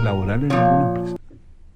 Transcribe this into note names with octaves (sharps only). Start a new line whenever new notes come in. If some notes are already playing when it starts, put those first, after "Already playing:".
Already playing: A#2 G3 A#4
A#2 F3 C#5